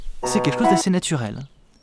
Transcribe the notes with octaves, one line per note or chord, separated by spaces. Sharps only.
B2 A#5
E4 E5 F#5 B5